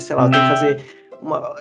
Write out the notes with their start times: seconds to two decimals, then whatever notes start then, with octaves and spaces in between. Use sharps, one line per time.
0.18 C3
0.33 E5 G5